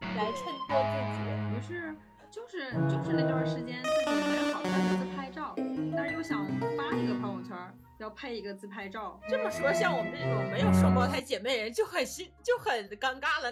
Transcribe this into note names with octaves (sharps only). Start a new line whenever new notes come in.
A2 F#3
C6
G#2 E5 G#5 B5
C#3 E3
D#3 E3
D#5
D4
F#3
C4
D#3
E4
B6
D3
C3
A#4
B2
A3 D#5
E2 F3 E5
C3 A#4 E5
F#2 F#3 G#3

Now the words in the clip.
来衬托自己，不是，就是就是那段时间自己没有好看的自拍照，但是又想发一个朋友圈，要配一个自拍照。这么说，像我们这种没有双胞胎姐妹人就很心就很尴尬了。